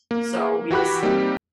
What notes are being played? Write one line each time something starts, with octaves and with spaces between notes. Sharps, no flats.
A#3
E3 F#4 G4 B5 F#6
G3 A#3 C4 D#4 G4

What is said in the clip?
So we just